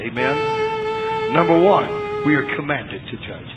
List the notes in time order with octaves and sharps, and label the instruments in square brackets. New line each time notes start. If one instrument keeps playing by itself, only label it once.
[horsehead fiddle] A4
A4
G#4
G#4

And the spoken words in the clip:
Amen. Number one, we are commanded to judge.